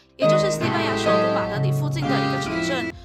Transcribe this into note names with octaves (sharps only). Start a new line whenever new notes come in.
D#3 G#3 D#5
A2 C3 F#3 G#3 A3 B3 E4 G4
F#3 A4 C#5 D#5
C#3
C#3 G#3 G4 F5 G5 D6
F2 E4 F6 D7 D#7